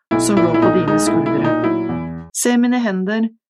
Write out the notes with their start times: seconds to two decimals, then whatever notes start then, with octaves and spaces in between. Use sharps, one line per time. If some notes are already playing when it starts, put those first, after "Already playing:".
0.11 B1 E4
0.37 A#2 E4
0.54 E4
0.62 B1 D#4
0.88 G#3 D#4
1.07 E4
1.13 B1
1.26 E4
1.38 A#2
1.44 D#4
1.63 F#3 E4
1.89 E2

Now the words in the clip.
som lå på dine skuldre. Se mine hender,